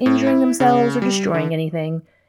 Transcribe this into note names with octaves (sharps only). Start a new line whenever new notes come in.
A2
E4
C#3
G3
D3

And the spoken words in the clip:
injuring themselves or destroying anything.